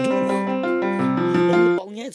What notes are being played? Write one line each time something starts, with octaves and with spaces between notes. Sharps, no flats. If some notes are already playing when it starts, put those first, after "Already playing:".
Already playing: C4
G3
G3
C4
F4
G3
C3
F3
F3
F4